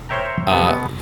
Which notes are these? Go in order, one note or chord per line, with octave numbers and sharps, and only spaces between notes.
A#4 C5 C#5 E5 G5 A#5
C3 B3
B2 B3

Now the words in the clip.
a